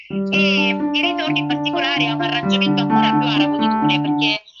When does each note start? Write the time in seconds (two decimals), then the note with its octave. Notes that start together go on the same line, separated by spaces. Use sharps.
0.10 G3
0.33 G3
0.57 D4
0.80 D4
1.03 F4
1.27 D3
1.50 D4
1.73 F4
1.96 D3
2.19 F4
2.43 G3
2.66 D3
2.90 A3
3.13 D3
3.36 D4
3.59 A3
3.82 D3
4.05 D3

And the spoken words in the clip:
E il ritorno in particolare ha un arrangiamento ancora più arabo di Dune, perché